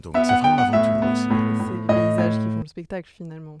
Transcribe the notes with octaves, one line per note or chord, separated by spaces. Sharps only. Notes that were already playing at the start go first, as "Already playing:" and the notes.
B3 E5
F#5
B3 G5
F#5
A2 E5
B3
A2
A2
A2 D#5
A2